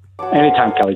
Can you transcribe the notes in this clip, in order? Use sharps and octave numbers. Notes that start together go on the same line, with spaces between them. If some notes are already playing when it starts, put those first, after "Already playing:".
F#4 C#5 A5 D6
A#4 C5
D#5 F#5 G#5
A4